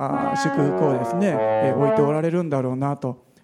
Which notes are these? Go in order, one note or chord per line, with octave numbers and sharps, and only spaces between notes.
C#4
F#2
A#2
A2
A3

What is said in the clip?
祝福をですね置いておられるんだろうなと